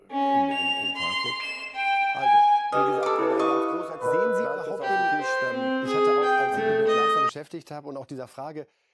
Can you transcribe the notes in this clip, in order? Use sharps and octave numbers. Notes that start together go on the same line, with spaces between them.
C#4
F7
C6
E7
G5
G#5
G4 B4 D#5 F6
A4 D6
E4 G4 B4
D#5 F5 C#6
A#4 B4 D#5 E6
G4
C5
C4
G#4
G5
A3
D#5